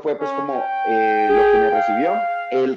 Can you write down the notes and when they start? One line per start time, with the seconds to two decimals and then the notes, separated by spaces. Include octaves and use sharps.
0.20 C#4
0.52 G5
1.27 G#4
1.72 F5